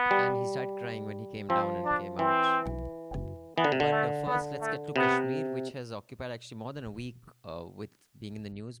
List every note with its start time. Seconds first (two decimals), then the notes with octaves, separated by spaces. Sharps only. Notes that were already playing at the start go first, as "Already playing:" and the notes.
Already playing: B3
0.11 G3
1.49 F3 C4
1.85 D4
2.19 E3 C4
3.57 E3 B3
3.64 D3
3.72 C3
3.80 D3
3.92 A3
4.27 B3
4.61 A3
4.96 C3 B3